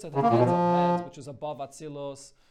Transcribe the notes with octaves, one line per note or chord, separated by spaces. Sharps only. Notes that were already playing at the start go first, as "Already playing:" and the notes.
C#3
A#3
A#2
B2
F3